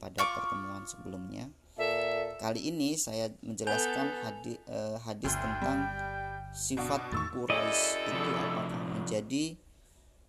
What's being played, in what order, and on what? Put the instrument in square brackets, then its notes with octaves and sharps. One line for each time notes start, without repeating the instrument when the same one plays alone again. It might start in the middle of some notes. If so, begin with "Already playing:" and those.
[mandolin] F4 C#6 D6
[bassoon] A#2 [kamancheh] A4 [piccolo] E5
[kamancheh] B3 [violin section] A4 [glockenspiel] G#5 F7 [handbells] G6
[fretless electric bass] G1 [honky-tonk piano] D2 C6 [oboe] G5
[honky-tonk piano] G3
B2 D4 F#4
[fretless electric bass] E2 A2 D#3 [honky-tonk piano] C#6 E6 A6
[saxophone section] F#2 G#4 A4 [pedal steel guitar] E4 D5 D#5
[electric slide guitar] C3 F3 D4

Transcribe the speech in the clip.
pada pertemuan sebelumnya. Kali ini saya menjelaskan hadis, eh, hadis tentang sifat Quraisy itu apakah menjadi